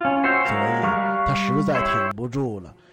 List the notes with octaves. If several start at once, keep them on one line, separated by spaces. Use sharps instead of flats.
C#4 F4
F#4 C5 C#5 E5 G5
F#3 G#3 A#4 F5
G3 F5 C#6 F6 F#6
E4 G4 C#5 E5 C6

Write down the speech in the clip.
昨夜他实在挺不住了，